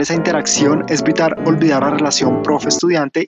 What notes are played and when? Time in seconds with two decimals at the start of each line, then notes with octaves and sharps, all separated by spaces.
0.14 G#3 C4 F4 A#4
0.56 B2 G3 A#3 C#4
0.96 F#3 A3 C#4
1.37 D3 F3 G#3
1.79 A#2 G3 C4
2.20 A2 E3 A3 D4 G4
2.61 A3 D4 F#4